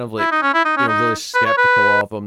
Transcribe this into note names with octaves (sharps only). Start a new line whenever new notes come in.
E4
D#4
C#4
E4
D#4
C#4
D#4
B4
C#5
B4